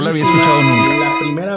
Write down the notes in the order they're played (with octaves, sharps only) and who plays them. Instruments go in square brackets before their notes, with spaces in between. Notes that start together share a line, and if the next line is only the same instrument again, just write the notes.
[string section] E4 B5 D#6 C7